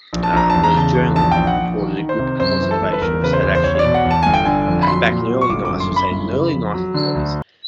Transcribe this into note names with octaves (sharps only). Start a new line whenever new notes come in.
A#1
A5
A#1 A#5
E2 A5
A#5
C#3 A5
E2
A#1 A5
G5
A#1
F#5
A#1
D#3
D#3
C5
C3
F#2 C5
E3
A4
G1
B4
E2 A#4
C#3 B4
C5
E2
C5
E2 C#5
C#5
D5
B2
F#5
E2
A5
G1 G#5
G5
D3 G#5
F2
B5
F#3 C6
A#2
F#3
C#6
G1 D6
D6
F#2
C6
F#2
B5
G1
C#3
F2
F#3
D3
D2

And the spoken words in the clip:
Um, there was a journal that reported a group of conservationists had actually, uh, back in the early, I should say, in the early 1930s,